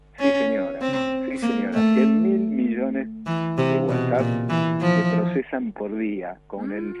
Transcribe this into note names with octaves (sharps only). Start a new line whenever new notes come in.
C#4
C4
A#3
A3
E3
C3
B2
A#2
E3
F3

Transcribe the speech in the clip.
Sí, señora. No. Sí, señora. 100 mil millones de WhatsApp se procesan por día con el ah.